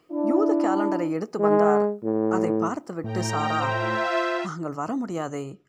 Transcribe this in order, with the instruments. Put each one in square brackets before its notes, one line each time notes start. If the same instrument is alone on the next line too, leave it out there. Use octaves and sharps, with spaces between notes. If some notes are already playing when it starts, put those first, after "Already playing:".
[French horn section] D4 E4
[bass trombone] G#3
A2
[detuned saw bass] A2 [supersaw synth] G5 A#5
[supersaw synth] F4 E5 [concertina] C5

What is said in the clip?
யூத கேலண்டரை எடுத்து வந்தார். அதை பார்த்துவிட்டு சாரா நாங்கள் வர முடியாதே